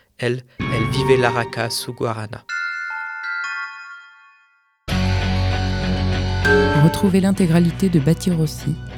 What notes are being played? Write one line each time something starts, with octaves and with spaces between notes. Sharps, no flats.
F#1 B1 F2 C#6
G4 A#5
F6 F#6 A6 C7 E7
A5
F6 G6 B6
C#6 A6 D#7
D4 G#4 A4 G6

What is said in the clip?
elle, elle vivait l'Araka sous Guarana. Retrouvez l'intégralité de Bâtir aussi,